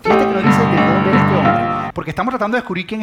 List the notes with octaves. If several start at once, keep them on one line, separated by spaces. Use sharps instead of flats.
A4
A1 G4
G2 D3
A1
G2 D3
A#1 F4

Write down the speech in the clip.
Fíjate que no dice de dónde era este hombre, porque estamos tratando de descubrir quién